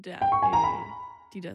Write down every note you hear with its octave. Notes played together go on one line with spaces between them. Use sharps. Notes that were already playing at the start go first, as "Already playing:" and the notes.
G5
C#6
G#5
A#5
B5